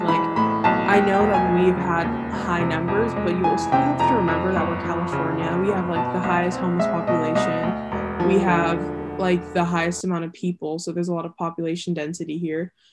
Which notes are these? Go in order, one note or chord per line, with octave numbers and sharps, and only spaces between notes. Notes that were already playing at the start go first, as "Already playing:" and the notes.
Already playing: B1 G#3 A5
E3 B5
A2 B5
B1 A5
D#2 G5
G5
E1
G#5
F3
C#3
D#2
E1
C3
F2
G#3
E3 G#5
C3 G5
F2 A#5
F2
G1
F3
C#3
F2
G1
B2 A5
C2
C4
G#3 E5
B2 D#5
C2 D#5
D2
E1
F3
D3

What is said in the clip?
Like I know like we've had high numbers, but you also have to remember that we're California. We have like the highest homeless population. We have like the highest amount of people, so there's a lot of population density here,